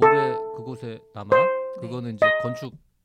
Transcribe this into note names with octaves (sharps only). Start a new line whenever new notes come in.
A4
C5
D#5